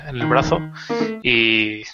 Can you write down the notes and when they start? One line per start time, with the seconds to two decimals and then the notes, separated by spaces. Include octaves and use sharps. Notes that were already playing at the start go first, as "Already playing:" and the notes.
0.20 D#3
0.89 A#3
1.00 A3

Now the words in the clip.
en el brazo Y